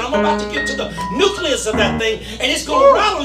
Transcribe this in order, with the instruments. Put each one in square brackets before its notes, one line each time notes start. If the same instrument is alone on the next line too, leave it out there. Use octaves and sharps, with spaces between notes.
[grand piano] G#3
A#6
B5
F6
D#2